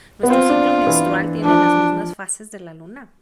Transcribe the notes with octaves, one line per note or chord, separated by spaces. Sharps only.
B3
C4 F4
D4
E3
F3 D4